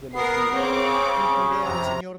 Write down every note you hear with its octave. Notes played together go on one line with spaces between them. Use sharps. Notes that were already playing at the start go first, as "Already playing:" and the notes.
B3 A#4 C7
C#3 C4 C#5 D6
F2 C3 A#5